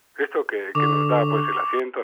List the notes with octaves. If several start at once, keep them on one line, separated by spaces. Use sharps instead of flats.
D3 C#6 D6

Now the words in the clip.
esto que, que nos da pues el asiento,